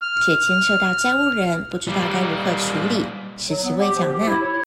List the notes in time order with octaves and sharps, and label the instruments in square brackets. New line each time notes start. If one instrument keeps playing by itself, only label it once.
[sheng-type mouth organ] F6
[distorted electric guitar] G3 A#3
[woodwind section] F#3
B3
G4
F3
G4
E4
C#5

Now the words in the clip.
且牵涉到债务人，不知道该如何处理，迟迟未缴纳。